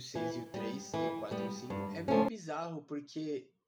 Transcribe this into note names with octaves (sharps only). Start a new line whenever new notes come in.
E3
G3 B3
E3
G3 B3
G2
D3 F3 A3 C#4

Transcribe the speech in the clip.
6 e o 3 e o 4 e o 5. É meio bizarro, porque